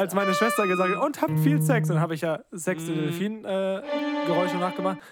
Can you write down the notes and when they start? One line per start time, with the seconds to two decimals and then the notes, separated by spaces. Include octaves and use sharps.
0.18 D5
0.56 D#6
1.28 D#3
3.86 C#4 D4 D5